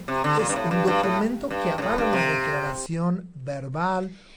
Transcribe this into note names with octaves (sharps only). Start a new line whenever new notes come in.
C3
D3
A#2
G2
A2
G2
G2
A2
G2
G2
A2
G2
C3